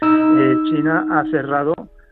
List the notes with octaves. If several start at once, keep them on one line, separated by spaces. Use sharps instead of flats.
D#4 E6